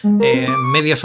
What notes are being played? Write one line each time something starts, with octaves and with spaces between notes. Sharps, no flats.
G#3
A#4
C4
D6
C#6